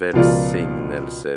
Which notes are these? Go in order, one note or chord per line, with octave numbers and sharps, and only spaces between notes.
C#2 B2 F3 F4 A#4 D5